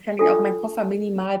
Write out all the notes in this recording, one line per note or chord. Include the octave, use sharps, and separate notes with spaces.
D4 F4 A4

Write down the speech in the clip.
kann ich auch meinen Koffer minimal